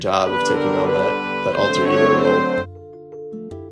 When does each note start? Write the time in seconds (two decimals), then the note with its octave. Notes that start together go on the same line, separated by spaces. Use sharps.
0.23 D3 G3 B3 D4 B4
0.57 A#4
0.90 B4
1.57 D3 F#3 A3 C4 C5
1.89 C#5
2.23 C5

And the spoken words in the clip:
job of taking on that that alter ego role